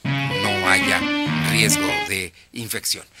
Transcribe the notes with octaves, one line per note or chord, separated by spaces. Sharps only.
C#3
B4
F#4
C#4
C4
D4
D#2
D4
G#4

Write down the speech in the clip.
no haya riesgo de infección.